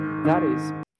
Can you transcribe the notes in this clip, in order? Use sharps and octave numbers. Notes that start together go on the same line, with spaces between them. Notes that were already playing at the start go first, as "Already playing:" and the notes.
Already playing: G#2 D#3 D#4
D#3 D#4